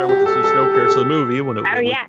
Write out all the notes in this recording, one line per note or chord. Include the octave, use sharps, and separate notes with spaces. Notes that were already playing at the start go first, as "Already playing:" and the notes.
Already playing: F#4
G4
A4
A4
G4
A4
G4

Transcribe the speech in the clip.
I went to see Snowpiercer the movie when it Oh, was yeah.